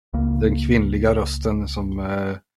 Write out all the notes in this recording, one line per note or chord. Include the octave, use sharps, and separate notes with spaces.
C#2 C#3 A#3